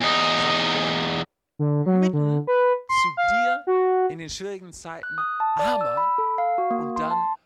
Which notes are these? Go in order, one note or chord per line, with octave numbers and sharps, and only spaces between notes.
E2 D#4
D3
F#3
D3
B4
C6
F5
F#4
F#6
D#6
A5
D5
E6
B5
A4
F5
F#4
A#3
C6
A5